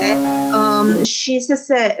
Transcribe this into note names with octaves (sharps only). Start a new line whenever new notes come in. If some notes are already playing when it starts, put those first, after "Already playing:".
Already playing: C#3 G#3 C#4
C#5 F5
F5 G#5
F3 G#3 C#4